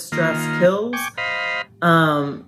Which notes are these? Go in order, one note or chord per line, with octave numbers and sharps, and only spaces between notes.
D#3 A#3 F4
G5 G#5 C#6 D6
C5 D#5 F5 B5